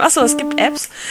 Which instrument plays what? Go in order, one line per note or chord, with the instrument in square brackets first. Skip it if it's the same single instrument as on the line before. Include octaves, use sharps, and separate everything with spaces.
[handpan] D4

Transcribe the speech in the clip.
Achso, es gibt Apps.